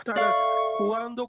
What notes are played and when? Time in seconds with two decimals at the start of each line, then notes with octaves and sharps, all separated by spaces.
0.16 A4 D5 E5 F5 C#6